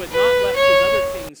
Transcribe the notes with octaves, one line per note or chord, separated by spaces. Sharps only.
B4
C#5